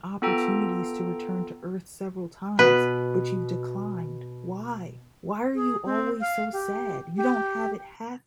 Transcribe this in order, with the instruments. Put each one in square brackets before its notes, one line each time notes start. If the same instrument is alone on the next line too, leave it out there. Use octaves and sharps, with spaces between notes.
[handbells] B3 F4 A4 G5 A#5
[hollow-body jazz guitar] B2 [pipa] B4
[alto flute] G#4
C4
F5
G4
G4